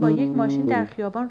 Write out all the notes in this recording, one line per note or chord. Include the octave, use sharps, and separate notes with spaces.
D#3
C#3
C#3
A#2
G#2